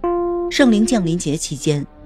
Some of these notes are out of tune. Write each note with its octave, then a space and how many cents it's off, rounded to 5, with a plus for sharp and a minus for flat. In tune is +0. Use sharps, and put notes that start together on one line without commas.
F4 -5
F4 +15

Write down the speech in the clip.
圣灵降临节期间，